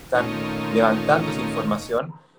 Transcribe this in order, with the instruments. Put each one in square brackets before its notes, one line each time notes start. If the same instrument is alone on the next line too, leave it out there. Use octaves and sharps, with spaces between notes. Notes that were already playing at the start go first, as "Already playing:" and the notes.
[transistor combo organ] A#2 D#3 A3 C#4 D#4 F4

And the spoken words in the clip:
están levantando esa información